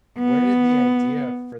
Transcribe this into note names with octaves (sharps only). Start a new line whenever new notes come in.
B3